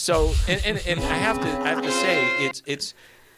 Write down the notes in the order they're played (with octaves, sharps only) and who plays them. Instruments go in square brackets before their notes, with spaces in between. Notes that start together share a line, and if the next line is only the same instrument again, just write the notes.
[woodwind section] C#3 C4 [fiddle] B4
[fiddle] F4 C5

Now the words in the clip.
So and, and, and I have to I have to say it's it's